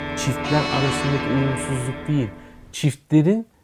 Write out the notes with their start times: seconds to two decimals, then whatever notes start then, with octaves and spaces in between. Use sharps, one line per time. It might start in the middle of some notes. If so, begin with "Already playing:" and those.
Already playing: E2 D3
0.44 F#4